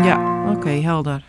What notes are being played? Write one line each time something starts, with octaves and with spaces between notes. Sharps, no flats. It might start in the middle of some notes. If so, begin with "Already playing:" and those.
Already playing: A#2 F3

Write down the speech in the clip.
Ja, oké, helder.